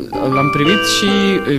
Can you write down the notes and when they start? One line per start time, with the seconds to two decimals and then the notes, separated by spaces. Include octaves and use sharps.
0.12 D4 G#5
0.32 G3 D6 D7
0.65 E4 A4 B4 G6 F7 F#7
1.07 C4 A#4